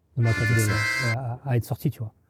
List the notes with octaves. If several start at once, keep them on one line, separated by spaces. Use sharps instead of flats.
D4 F4
D#4 E4 B4 C5 E5 C6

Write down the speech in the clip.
de ma, de, voilà, à, à être sorti, tu vois.